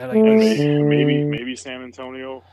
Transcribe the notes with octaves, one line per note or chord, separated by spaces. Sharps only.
A3
D3